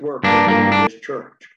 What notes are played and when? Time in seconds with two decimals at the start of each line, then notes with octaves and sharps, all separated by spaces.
0.24 G2 A#3 D4
0.47 G2 A#3
0.72 D4